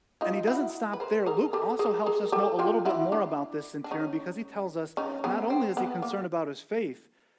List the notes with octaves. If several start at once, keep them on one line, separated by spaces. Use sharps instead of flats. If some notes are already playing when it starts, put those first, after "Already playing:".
D#4 F4
E4 F#4
B4
A#4 C5
G#4 A#4
G4 A4
G#4 A#4
G#4 A#4
G4 A4
F4 G4
E4 F#4
D4 E4
D4
C#4 D#4
C#4 D#4
B3 C#4
C4
B3
A#3